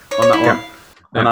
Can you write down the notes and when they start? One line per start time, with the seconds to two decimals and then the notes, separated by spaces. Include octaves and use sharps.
0.11 C#5
0.22 C#5
0.33 E4
0.44 F5